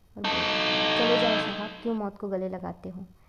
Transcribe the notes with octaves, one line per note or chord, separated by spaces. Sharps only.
D#4 A4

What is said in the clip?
और बोली, चले जाओ साहब, क्यों मौत को गले लगाते हो?